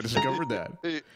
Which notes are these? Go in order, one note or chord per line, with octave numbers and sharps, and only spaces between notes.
A#5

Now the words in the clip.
discovered that.